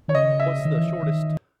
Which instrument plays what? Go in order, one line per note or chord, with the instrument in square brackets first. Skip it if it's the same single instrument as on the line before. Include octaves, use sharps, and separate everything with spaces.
[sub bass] D#3 [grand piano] C#5
[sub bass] C#3 [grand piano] D#5
[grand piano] E5
[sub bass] D#3
E3
D#3